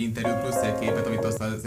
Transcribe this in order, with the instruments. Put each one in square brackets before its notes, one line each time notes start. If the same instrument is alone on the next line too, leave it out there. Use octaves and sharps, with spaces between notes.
[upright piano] C4 C#5 F5
F5
C4 C5 D#5
C#3 A#4 C#5
F3 A#4 C#5